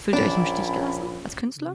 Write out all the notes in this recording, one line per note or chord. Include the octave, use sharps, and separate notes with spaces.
A#1 C#4 D4 C#5 B5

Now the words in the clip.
Fühlt ihr euch im Stich gelassen als Künstler?